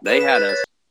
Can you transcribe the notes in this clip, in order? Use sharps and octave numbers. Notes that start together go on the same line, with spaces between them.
B4 E7
B6
F#6
A6
C#5 A6